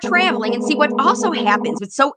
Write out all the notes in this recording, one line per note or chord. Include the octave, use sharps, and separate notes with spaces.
G#3 A#3 B3